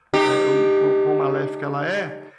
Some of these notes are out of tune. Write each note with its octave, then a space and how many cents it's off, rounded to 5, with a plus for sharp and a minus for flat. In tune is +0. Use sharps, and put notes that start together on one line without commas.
A3 -45 D#4 -35 G4 +0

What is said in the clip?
é, o quão maléfica ela é.